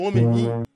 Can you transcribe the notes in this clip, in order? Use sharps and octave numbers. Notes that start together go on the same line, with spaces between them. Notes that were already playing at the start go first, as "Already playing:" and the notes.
A#2